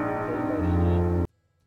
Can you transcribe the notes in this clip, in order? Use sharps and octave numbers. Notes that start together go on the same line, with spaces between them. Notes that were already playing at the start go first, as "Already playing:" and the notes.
Already playing: A#1 G#2
F2